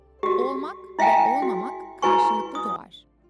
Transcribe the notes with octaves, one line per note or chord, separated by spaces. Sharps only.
F#4 G4
E4 E5 F5 G5 G#5
F#4
E4 F#4 B4 G#5 C#6
D#6